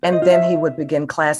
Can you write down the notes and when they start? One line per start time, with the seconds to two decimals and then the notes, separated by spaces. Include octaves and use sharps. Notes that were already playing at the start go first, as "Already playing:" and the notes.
0.03 C5
0.13 D#5
0.22 F4
0.32 E5